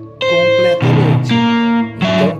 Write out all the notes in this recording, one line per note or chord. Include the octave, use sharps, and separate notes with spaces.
C5
B2 D#3
A#3
F#3 E5